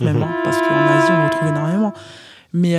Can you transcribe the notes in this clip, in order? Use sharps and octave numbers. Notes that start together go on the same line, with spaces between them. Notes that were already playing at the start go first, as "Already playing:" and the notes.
E4 F4